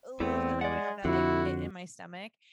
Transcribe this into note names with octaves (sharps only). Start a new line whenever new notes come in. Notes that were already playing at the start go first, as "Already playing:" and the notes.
E2 E3 A3 B3 C4
G#3 D5 F#5
F2 D3 E4 F#4